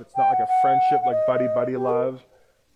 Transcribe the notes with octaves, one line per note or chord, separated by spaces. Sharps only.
G5
F#5
F#5
F#5
D#5
G4
A#4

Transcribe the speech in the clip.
It's not like a friendship, like buddy buddy love.